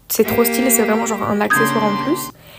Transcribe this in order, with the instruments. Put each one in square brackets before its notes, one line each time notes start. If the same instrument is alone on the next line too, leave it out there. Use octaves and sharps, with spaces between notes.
[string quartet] A#3 [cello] G4
[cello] C#3 A#3 [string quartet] D4 G4 C6 [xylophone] D#6 G6 G#6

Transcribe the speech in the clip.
c'est trop stylé c'est vraiment genre un accessoire en plus